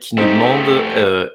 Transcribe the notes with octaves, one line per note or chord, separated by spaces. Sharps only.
A3 C4 D#4 G4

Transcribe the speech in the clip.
qui nous demande, euh,